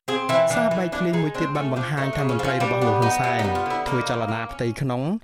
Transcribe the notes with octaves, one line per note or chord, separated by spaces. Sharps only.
C4 G#4
E3 E4
E3 D4
E3
E3 D4
G#3 D#4
C4 D4
A3 C#4
F3 D4
A3 D#4
D4
C#3
C#4
F3
C#4
G3 D4
B3 D4
B3 D#4
G3 E4
D#4
B3
F4
D3 E4
A#3 D#4
A#3
A#3
C#4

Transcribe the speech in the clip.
សារបែកធ្លាយមួយទៀតបានបង្ហាញថាមន្ត្រីរបស់លោកហ៊ុនសែនធ្វើចលនាផ្ទៃក្នុង